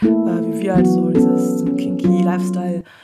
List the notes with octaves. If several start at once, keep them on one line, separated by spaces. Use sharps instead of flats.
A3 A#3 E4 A4
E3 F#3 B3 F#4
B3 C#4 A4
C#4
F#3 F4